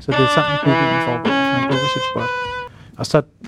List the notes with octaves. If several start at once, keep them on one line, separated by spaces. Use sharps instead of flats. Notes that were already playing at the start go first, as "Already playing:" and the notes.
D4
E3
C#4
C5
B4